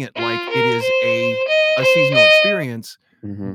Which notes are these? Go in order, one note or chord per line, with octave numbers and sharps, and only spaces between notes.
F4
A#4
C5
D#5
C5
D#5